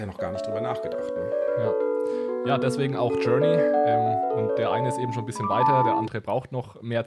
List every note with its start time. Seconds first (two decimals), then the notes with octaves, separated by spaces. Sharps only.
0.18 A3 C#5
0.35 D4 E5
0.52 A4 E5
0.67 F#4
0.83 B3 B4
0.92 C#5
1.00 D4 B4
1.10 B4
1.16 A4 C#5
1.32 F#4 D5
1.42 C#5
1.48 D4 B4
1.64 F#4 A4
1.80 D4 B4
1.97 A4
2.12 B3
2.29 F#4
2.45 B3
2.61 A4
2.78 C#4
2.94 F#4
3.09 C#4 A4
3.25 A4 B4
3.41 B3 D5
3.58 D4 D5
3.74 A4 F#5
3.90 F#4 F#5
4.06 C#4 E5
4.23 F#4 B4
4.30 A4
4.38 C#4 B4
4.49 C#5
4.54 A4 D5
4.71 A3 A5
4.87 C#4
5.03 A3
5.19 G#4
5.35 A3 B5
5.43 D6
5.51 C#4 B5
5.60 A5
5.68 G#4
5.83 E4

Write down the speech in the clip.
er noch gar nicht drüber nachgedacht. Ne? Ja. Ja, deswegen auch Journey. Ähm, und der eine ist eben schon ein bisschen weiter, der andere braucht noch mehr